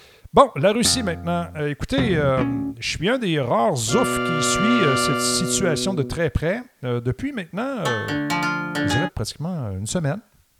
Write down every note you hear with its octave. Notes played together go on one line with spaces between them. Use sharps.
F2
C2 F2 B2
D2 F3 C#4
B2 D5 F5
A3
D3
F3
F4
D3
G#4